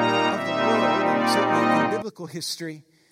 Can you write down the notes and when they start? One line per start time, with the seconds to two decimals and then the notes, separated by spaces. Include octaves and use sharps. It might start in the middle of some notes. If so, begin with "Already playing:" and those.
Already playing: A#2 G3 A#3 D#4 A#5
0.32 A#2 G3 C4 D#4 E5
1.09 D5
1.47 D#5